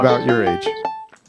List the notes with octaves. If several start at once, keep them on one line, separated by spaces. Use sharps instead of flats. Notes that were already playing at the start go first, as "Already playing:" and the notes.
Already playing: G3 C4
A4
F4
G4
A4
A5